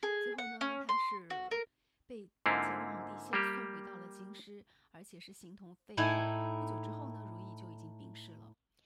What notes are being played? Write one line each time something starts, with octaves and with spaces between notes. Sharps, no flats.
G#4
F#5
C#4
C6
F#4
A#4
G#2 D3 A#3 C4 E4 F4
G3 A#3 G4
A2 D#4 E4 G#5